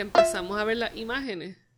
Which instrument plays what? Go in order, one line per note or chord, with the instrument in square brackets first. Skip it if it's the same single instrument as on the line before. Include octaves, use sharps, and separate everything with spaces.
[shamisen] F4 E5